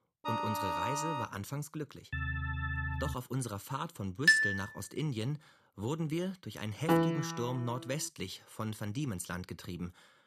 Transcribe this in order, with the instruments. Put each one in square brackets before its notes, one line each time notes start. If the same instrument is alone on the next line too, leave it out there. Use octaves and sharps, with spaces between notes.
[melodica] D4 A#5 D#6
[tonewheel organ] D#2 C3 A5 E6 A6
[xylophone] A6
[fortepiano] E3